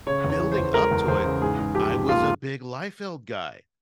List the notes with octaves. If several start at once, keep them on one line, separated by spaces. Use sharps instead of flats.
C#3 C#5
E2
C#5
E3
C5
E2
G#3 A#4
E2
E2 C5
C#3
G#2 G#4
G#2
F3 G4
G#2
A#3 F4